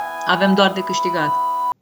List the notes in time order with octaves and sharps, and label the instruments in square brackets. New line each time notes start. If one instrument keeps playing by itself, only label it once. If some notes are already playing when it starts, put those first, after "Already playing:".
Already playing: [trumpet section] B3 E4 G#5
B5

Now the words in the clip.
avem doar de câștigat.